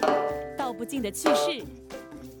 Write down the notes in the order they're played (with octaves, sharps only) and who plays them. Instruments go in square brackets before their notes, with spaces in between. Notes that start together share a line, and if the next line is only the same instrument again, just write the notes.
[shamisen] D#3
D3
D3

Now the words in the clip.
道不尽的趣事。